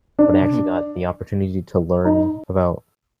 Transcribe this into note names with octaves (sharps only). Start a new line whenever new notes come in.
D4
D#4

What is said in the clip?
But I mm-hmm. actually got the opportunity to learn about